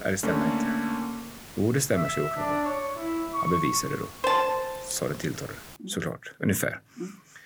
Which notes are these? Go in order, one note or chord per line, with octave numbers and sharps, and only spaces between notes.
D3 A3 A#3 C#4
E5
D4
C#5
E4
C#6
C5 A5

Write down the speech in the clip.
Nej, det stämmer inte. Jo, det stämmer, säger åklagaren då. Han bevisar det då, sa den tilltalade. Såklart, ungefär.